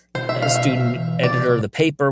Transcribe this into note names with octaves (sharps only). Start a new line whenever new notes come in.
B2 C5
E5
F5
E5
B2
E3
C3 D5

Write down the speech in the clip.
uh, student editor of the paper.